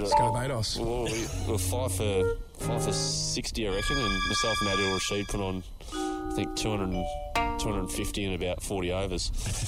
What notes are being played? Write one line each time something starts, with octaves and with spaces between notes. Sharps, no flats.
D5 A5 A#5
F#2
A#4
G#2 D#3 C#4 G4 G#4
D6 G#6
D#4 F#4 G5
D5 F#5
A#3 D4 D6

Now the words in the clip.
Scarbados. Well, we were five for five for sixty, I reckon, and myself and Adil Rashid put on, I think 200, 250 in about forty overs.